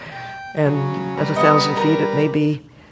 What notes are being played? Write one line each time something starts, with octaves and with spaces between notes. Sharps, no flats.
G5
C#3 F#3
G3 B4 A#5
B3 D#5
A#4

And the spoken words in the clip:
and at a thousand feet, it may be